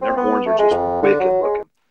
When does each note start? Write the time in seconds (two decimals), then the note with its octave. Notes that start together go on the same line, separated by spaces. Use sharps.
0.02 C4
0.17 B3
0.46 A3
0.58 G#3
0.71 F2
1.02 D3
1.20 F#3
1.43 G#3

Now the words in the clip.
Their horns are just wicked looking.